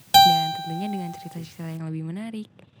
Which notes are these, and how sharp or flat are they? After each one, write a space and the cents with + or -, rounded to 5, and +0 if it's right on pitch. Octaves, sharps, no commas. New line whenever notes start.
G5 +5